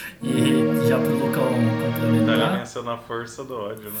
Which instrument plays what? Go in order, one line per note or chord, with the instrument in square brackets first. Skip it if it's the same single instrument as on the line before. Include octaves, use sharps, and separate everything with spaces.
[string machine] D#3 A#3 A#4 C#5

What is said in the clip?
E já pro Lucão complementar. Itália venceu na força do ódio, né?